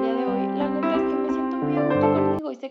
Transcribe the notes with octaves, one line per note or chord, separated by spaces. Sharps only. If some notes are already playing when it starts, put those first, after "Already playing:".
Already playing: C4 G4 C5
G3
C4
E4
C4 G4
C4
D3
D5
G2 C5
A4
G4